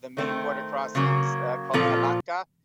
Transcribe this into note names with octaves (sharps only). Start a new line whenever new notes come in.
D#3 A3 C4
C#3 F#3 A#3
A#2 F3 C4 F4 A4